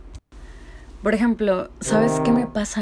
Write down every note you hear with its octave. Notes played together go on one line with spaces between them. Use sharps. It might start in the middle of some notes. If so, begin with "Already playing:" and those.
C3 D#3